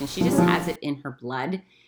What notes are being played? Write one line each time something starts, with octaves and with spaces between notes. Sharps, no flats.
F3
G3
C#4
F3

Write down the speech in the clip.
And she just has it in her blood.